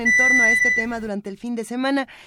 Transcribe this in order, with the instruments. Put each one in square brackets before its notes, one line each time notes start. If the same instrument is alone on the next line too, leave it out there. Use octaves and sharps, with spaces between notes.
[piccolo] B6